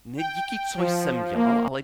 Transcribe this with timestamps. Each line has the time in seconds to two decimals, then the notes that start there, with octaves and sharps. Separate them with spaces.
0.17 G5
0.77 F3
1.35 A#3